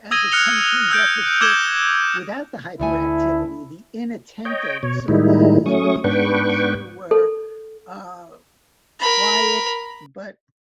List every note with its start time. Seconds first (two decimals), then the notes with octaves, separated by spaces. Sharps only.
0.11 D#6 E6 G#6 A#6 D#7 G7
0.32 F6 F#6 C#7 F7 G7
0.90 E6 F6 G6 D7
1.41 D6 E6 G#6 E7 G7
2.80 D2 A3 E4 G#5
4.45 C#5 D#5 G5
4.83 B2 C#5
5.08 A2 D#3 G3 G#3 D#4 E4
5.66 F#3 A3 C#4 C#6 D#6
6.04 G#2 B3 D4 B4 G5 C#6
7.11 A4
9.00 A#4 B5